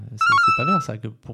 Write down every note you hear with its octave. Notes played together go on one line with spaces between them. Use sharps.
E6
F6
C#6
F6
E6